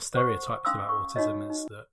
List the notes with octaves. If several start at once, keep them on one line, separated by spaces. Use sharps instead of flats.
C5 F#5 C#6
C#4 F5 C6 D#6 E6
C#6
D#4 F#4 C#5 D#5
D#4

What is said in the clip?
stereotypes about autism is that